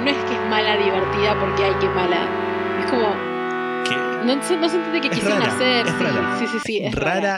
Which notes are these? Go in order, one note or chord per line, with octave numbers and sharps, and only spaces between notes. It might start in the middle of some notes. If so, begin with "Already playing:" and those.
Already playing: G2 F#3 A3
E2 C#3 G3
G2 F#3 A3 E4
E3 B3 F#4
E3 A3 E4
B2 G3 D4 F#4
D4